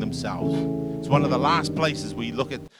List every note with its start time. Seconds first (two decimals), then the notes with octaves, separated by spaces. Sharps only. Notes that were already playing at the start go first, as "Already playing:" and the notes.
Already playing: E2 C3 E3 A3
0.41 C#3 E3 A3 C#4
1.12 F#2 D#3 G3 B3 D4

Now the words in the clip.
themselves. It's one of the last places we look at